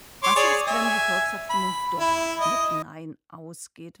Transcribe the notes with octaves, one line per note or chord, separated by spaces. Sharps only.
C#5 C6 D6
G#4 C#5 D5
E5 G#5
B5
E4
D#5